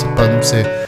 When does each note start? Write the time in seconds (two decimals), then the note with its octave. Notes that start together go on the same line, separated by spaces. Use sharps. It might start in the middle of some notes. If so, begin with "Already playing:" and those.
Already playing: B2 D3
0.18 F#3
0.64 F#3